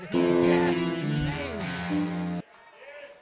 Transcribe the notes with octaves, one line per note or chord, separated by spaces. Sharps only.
F2 E3
F3
F3
E3
D3
E2
F2
G2